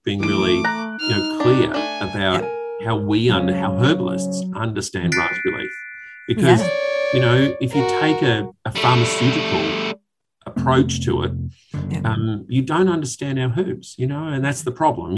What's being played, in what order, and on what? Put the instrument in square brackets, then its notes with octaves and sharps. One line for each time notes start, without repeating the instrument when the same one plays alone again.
[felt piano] E3 D7 [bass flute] A3 [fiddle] D6
[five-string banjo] A#5 [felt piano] F#6
[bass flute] D#4 [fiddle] F6
[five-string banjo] D4 [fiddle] G4
[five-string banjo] A3 D4 [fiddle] G#5
[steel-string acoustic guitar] A#4 G#5
[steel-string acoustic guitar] G#2 C#3 C#4 [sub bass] F#3
[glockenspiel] F#6 A6 B6 C7 D7
[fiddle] C#5 D5
F#4 A#4
[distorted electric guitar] G3 A3
[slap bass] F2 C3 A3 B3
F#1 F#2 D3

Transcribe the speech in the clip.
being really, you know, clear about yep. how we under how herbalists understand raspberry leaf. Because, yeah. you know, if you take a, a pharmaceutical approach to it, yeah. um, you don't understand our herbs, you know, and that's the problem.